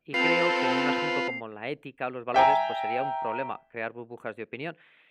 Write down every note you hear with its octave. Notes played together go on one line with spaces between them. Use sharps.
C4 F4 A4 B4 C7 F7
E5 G5 G#5 A#5